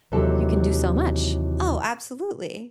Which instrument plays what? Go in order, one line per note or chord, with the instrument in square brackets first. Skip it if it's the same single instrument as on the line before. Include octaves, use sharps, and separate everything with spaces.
[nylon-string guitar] D#2 C3 E3 F#3 G4 A4